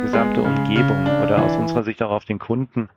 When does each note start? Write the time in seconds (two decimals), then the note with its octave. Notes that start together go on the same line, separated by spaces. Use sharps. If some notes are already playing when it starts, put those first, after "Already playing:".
Already playing: B3
0.13 G#3
0.44 C#3
0.76 C#3
1.06 D4
1.37 E3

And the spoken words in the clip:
gesamte Umgebung oder aus unserer Sicht auch auf den Kunden.